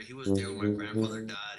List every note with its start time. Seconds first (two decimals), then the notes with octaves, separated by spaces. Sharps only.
0.26 G2
0.60 G#2
0.94 A2